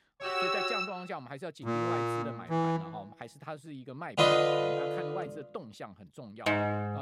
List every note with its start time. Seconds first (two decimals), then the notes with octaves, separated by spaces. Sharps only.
0.20 F#4 G4 C#5 E6
1.64 A#2
2.49 E3
4.18 D3 F4 B4 D#5
6.46 G#2